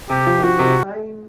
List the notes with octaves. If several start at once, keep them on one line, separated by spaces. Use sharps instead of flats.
C3 G4
F3
F3 F#4
C3